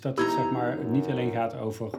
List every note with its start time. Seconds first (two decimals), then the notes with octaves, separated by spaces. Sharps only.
0.18 E2 D#4 E4 G4 A#5 B5 E6 G#6
0.74 F#2